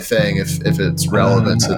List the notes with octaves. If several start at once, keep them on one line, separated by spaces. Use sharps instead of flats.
F#2 C#3 E3
F#2 C#3 E3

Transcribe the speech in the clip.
thing if if it's relevant to Ah.